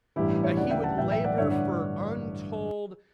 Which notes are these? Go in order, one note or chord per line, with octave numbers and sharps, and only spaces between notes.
A1 G2 E3 E4 G4
C#5 E5
D2 C#3 E3 D5 F#5
E5 G5
F#5 A5
B1 A2 E3 E5 G5
E5 G5
D5 F#5
A1 G2 D3 C#5 E5
D5 F#5